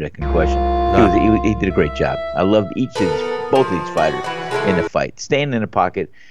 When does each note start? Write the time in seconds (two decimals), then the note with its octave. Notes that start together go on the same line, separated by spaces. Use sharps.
0.22 C2 F4
1.70 E5
2.95 B3 A4 A#4
3.55 F3
3.97 F#4
4.24 E3 F#5
4.51 G#3 A3 C4 E4